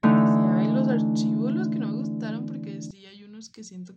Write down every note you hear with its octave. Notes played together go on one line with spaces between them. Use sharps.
D3 E3 A3 D#4